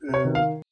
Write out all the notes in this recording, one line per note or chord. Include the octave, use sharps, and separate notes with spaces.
C3
C#5
D#3
F5